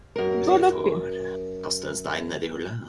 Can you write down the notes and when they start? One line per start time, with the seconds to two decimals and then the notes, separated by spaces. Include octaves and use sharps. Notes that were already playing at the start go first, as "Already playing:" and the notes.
0.16 F#2 A#4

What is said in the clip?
går Vi nok fint. får kaste en stein ned i hullet